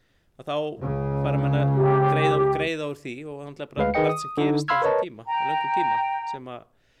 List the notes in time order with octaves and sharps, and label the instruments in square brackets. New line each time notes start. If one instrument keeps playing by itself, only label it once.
[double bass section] C#2 C#3
[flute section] G4
[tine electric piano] D2 G#3 B4 F5
D#3 G#4 B4 D#5 G5 C#7
D#6
D3 D#4
F5 B5 C6 E6 F6 G#6
A#4 B4 C#5 D#5 A5
[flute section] G5 A#5